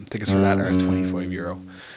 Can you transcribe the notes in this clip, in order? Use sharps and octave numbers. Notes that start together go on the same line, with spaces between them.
G2
F#2